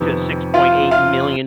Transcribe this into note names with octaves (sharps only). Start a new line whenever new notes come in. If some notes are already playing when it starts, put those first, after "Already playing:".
Already playing: F2 C3 D#3 B3
F4 F5
F4 F5